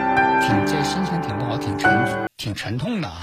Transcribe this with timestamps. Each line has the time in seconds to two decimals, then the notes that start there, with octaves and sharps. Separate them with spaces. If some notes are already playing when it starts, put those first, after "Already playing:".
Already playing: C2 C3 E3 G3 G5 A5 A6
0.17 G5 G6
0.49 D2 D3 G3
1.84 A2 G3 F#5 F#6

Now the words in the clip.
挺这心情挺不好，挺沉挺沉痛的啊。